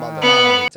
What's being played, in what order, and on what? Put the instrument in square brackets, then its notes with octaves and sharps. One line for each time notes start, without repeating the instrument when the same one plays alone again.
[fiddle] B3